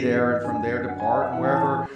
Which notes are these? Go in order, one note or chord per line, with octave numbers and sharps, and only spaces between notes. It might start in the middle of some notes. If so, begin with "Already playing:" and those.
Already playing: G#2 E3
F#2 D3 G#5
F#5
G#5
F#5
E5
A2 E3 F#5
G#5
A5
G#5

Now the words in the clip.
there, and from there depart. And wherever